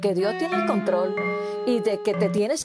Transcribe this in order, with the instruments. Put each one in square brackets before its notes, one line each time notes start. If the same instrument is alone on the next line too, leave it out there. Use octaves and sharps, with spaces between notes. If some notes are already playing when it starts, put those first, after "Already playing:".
Already playing: [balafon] F3
[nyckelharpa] F#4
[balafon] G#3 [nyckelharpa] F4
[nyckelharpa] G#4
[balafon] F#3
F3